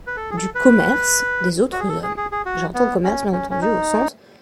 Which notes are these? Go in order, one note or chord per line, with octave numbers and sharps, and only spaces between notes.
B4
A4
G#4
A4
B4
F#4
G#4
A4
G#4
G#4
G#4
F#4
B3
C#4
C#4
C#4
D#4